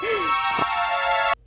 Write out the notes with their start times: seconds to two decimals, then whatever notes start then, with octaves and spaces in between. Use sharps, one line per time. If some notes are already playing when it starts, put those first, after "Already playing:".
Already playing: C#6 E6
0.09 G5 A#5
0.45 F5 A5
0.81 C#5 E5